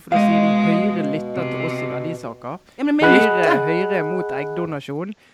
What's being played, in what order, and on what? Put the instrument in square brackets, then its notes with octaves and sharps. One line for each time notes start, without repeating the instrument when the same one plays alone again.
[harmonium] B2 [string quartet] G#3 [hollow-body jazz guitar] D#5 F5
[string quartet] C3
[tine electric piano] G#4 D#5 F#5 B5 F#6